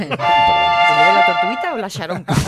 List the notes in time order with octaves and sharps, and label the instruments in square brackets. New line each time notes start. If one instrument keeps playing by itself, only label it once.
[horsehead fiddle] D5 A5 [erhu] F5